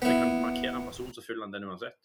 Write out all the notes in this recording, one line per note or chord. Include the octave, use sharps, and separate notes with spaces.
B3 E4